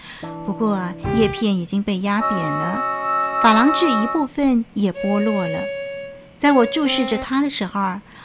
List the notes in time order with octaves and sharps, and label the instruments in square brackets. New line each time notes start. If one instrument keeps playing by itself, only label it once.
[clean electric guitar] E3 D4
[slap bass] E1 C#2 G#3 [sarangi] G4
[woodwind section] C#4 F#4 D#5 E6
[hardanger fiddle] C#5
C#5
C4